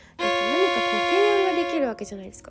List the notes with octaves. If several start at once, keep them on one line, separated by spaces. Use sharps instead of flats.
F4 C#5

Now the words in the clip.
えっと、何かこう提案ができるわけじゃないですか。